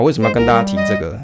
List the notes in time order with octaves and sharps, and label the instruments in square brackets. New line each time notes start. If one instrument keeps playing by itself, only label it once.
[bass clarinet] G#3 [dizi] C5
[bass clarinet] C2 [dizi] A#4
[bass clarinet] G3
[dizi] D#5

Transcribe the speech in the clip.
为什么要跟大家提这个？